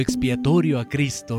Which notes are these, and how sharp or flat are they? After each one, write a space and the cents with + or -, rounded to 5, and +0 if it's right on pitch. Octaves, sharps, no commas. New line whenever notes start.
B3 +20